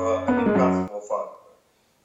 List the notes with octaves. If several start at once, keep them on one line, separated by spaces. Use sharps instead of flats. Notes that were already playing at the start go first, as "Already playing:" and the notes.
Already playing: F#2
B3
A#3
G#3
F#2 F#3